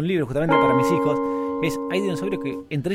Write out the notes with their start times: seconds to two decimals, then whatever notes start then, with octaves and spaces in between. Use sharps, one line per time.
0.49 C#4 A#4 C6